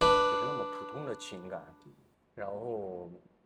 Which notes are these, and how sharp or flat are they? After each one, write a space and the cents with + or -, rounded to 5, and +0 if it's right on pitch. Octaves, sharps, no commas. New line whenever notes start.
D4 +0 B4 +0